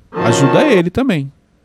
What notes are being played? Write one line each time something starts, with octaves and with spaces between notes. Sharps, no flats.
D#3 F3 C#4 F#4 C5 A5